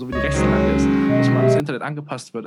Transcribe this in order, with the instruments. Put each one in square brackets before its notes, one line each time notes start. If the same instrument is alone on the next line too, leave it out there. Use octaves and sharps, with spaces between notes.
[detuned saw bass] C#2 [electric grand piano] C#5 D#5
[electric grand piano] D#3 F#3 G#3 [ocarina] C5
[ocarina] C#5
C#4
[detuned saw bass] B2 [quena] D#5
[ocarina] G4 [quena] E5